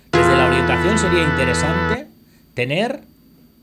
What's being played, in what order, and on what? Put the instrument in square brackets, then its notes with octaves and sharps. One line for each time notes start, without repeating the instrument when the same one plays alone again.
[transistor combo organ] E2 A4 B4 [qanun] F4 G#4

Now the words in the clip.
Desde la orientación sería interesante tener